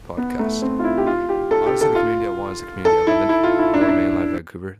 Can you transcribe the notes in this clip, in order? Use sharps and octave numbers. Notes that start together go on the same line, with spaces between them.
B3
A3
C4
F4
E4
G4
F4
G4
A4
G4
A4
F4
A4
E4
E4
F4
E4
D4
E4
D4